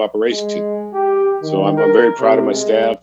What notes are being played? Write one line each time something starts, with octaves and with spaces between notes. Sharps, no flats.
G#3
G4
D#3
A#4
C3
G#3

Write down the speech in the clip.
operation. So I'm I'm very proud of my staff.